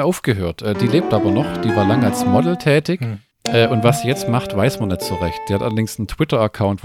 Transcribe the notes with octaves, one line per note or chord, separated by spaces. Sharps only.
G3
A2
F#4
E4
D4
F2
F4
G#5
G2
B2
B3
B3
A#3
G3
A4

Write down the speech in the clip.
aufgehört. Äh, die lebt aber noch, die war lang als Model tätig. Hm. Äh, und was sie jetzt macht, weiß man nicht so recht. Die hat allerdings einen Twitter-Account,